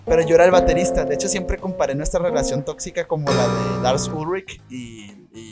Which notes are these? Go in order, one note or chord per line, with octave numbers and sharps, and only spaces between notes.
A#3 B3 D#4
E2 A3
F3 F#3 A3 C4
F#3
A#3 C4
B1 C#3 G3 D#6